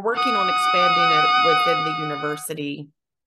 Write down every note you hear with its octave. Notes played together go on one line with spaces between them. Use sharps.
F#5 D#6